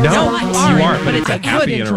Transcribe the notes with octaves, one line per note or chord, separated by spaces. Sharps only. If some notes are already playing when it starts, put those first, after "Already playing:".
Already playing: A#3
F#3
D#3